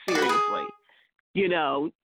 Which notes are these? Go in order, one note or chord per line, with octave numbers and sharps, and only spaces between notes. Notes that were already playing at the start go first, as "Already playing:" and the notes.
D5
F#4
B4
G#4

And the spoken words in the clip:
seriously, you know,